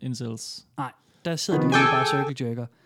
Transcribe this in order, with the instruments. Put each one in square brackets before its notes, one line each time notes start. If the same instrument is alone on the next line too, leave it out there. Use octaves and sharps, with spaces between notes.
[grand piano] D#3 F3 B3
[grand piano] G#4 D6 E6 [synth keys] A4 G5 G#5